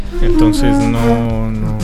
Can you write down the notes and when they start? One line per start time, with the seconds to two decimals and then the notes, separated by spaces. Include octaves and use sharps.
0.12 F4
0.33 D#4
0.54 C#4
0.97 A#3